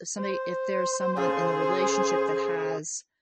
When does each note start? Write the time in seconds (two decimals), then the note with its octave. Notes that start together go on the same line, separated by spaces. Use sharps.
0.18 C5
1.17 C#3 G#4 A4